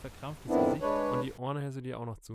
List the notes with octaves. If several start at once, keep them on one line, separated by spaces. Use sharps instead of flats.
F2 D#3 B3 C4 D4 E4
G#3 D4 B4 C#5